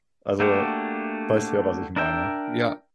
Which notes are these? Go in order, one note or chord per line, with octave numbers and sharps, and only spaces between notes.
A3 A#3 D4 F#4 G4
D4 A#4 E5 G5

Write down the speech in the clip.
Also weißt ja, was ich meine. Ja,